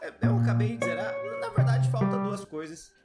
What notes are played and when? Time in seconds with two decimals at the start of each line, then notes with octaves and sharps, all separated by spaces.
0.23 A#2
0.82 C#5
1.58 C3
2.01 G3